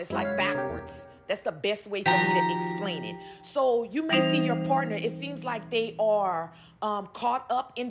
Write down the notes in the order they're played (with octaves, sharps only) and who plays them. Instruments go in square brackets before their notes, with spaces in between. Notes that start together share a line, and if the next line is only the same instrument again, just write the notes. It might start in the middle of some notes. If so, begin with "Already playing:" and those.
[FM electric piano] F#2 E4 F#4 [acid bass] G#3
[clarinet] C#5 [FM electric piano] F5 B6
[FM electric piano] D3
[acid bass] C3 [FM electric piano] G4 A#4
[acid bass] E2
[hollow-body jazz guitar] D#3 F3 F#4 [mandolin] G4 A#5
[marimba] E3 G3 C4 D#4 C5